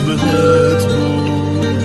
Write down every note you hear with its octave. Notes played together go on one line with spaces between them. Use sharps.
D4
B4
B4
B4